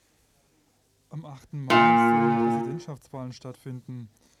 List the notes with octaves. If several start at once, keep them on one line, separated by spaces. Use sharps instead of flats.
A#2